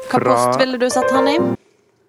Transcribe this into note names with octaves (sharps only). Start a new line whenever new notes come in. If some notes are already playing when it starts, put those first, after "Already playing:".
Already playing: C5
D5
C5
A#4 D5
A#2 G3 C4 F4